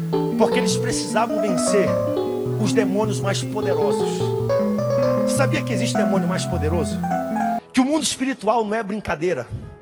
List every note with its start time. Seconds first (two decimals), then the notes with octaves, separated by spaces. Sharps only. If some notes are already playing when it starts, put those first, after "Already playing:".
Already playing: E3
0.13 D4 G4 A4
0.32 A#3
0.41 A#4
0.52 F#3 A4 B4
0.71 B2
0.91 D4
1.10 A#3
1.30 D4 D#5
1.38 E5
1.48 B3 D#5
1.58 E5
1.66 F#3 C#5 D#5
1.87 A2 C5 D5
2.07 D4
2.16 F#4 G#4
2.27 B3
2.46 B2
2.65 C4
2.85 G3
3.04 B2
3.23 B2
3.43 C4
3.62 A#2 G#4
3.71 A4
3.81 G#3 G#4
3.90 A4
4.00 F3 F#4 G#4
4.20 A#2 G4 A4
4.40 A#2
4.49 B4 C#5
4.59 G#3
4.78 B2 D5
4.90 C#5
4.98 B3 C5 D5
5.17 G#3
5.37 B2
5.56 B2
5.75 B3
5.95 G#3 E5 F#5
6.14 F3
6.34 C3
6.53 F2
6.73 G#3
6.92 F3
7.03 G5
7.11 C4 E5 F#5
7.31 A3 G#5
7.40 F5 G5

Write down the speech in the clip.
Porque eles precisavam vencer os demônios mais poderosos. Você sabia que existe demônio mais poderoso? Que o mundo espiritual não é brincadeira.